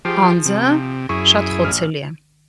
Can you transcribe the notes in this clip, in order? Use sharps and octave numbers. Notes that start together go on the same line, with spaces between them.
F3 F4 G4 G#4
C3
F#2 E4 G#4 C#6
A1 F6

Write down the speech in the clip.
անձը շատ խոցելի է